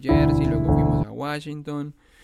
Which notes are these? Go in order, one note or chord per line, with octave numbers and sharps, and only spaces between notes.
E1 D2 D3 E4
E1 D2 D3